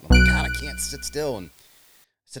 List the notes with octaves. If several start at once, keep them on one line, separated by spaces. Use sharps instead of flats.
B1 F#6 D7